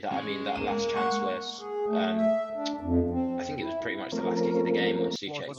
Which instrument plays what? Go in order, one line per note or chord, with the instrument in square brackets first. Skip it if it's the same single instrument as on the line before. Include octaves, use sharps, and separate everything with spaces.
[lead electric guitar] G#3 [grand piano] C#4
[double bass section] A#3 [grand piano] D#7 E7
[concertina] F#5 C#6
[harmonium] G#4
A3
E5
D4
F2
C4
E4
[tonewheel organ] F3 A3 A#3 C4 C#4 A#4